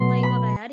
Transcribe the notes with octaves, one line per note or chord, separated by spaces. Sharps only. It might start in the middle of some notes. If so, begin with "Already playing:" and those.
Already playing: B2 F#3 A3 C6
B5